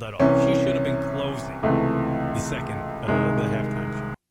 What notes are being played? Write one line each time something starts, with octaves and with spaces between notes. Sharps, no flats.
C2 C3 E3 C#4
C#2 C3 E3 A3
C2 C3 D#3 G#3